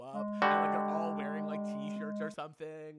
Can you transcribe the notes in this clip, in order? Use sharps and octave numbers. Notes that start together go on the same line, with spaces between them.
G#3
D3 G3 F#4